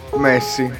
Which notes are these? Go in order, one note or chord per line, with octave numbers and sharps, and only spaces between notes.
G#4